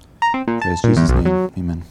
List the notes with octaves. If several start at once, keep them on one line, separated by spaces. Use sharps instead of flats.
A#5
C4
A#2
A5
A#2
E2
B1
F#3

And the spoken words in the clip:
Praise Jesus' name. Amen.